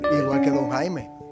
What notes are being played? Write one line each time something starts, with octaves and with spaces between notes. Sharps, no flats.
D5
C#4
D4